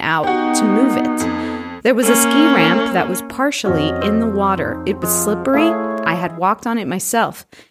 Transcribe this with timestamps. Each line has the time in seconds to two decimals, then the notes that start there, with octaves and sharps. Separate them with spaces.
0.23 B3 D#4 F#4 G4
1.20 F2
2.02 A#3 C#4
3.65 F2 C#4 F#4 D#5
4.01 C4
4.55 D#4
5.02 F3 G#3
5.53 A3 E4 G#4 C#5 E5 F5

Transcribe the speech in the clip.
out to move it. There was a ski ramp that was partially in the water. It was slippery. I had walked on it myself.